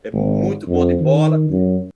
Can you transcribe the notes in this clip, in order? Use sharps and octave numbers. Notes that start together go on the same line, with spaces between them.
G#1
F2
D#3
F#2